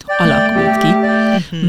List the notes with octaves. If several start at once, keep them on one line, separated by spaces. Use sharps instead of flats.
D5 G5
A3
A3 G4
D5 G5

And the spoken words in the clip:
alakult ki, uh-huh.